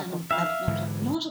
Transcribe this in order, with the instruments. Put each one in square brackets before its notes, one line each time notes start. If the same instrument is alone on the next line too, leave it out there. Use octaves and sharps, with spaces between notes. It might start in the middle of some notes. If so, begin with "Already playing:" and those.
[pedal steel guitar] E5 F5
[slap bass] G#2 D3 E3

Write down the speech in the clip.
a cortar. no, vamos a,